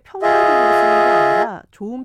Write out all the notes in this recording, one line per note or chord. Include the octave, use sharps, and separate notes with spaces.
F4 G#4 D#5 E5